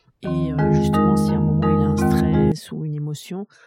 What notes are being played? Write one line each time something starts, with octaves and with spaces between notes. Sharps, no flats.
D#2 D#3 C4
F2 D#3 G#3 F4 G#4
D#3 G#3 D#4 A#4
F2 D#3 A#3
F2 D#3 G#3 D#4 A#4
D#2 D#3 G#3 C4 F4
C3 G#3 F4 G#4